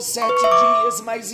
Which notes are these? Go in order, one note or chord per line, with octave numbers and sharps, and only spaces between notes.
C#6
B4
C#6
E5
D6